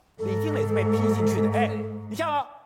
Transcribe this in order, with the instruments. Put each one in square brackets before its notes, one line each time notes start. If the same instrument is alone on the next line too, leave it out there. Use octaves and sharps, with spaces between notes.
[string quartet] G#2 [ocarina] A4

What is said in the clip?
李静蕾是被 P 进去的，哎，你看啊，